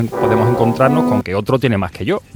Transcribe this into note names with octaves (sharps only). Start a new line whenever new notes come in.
C#2 A#2 F#4 G4 B4
D#2
G#1 E2 G#2 B3